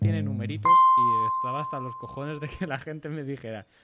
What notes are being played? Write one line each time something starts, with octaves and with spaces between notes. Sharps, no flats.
G#2
C6